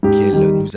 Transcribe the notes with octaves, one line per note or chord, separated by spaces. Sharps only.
G#2 G4
D#3 G3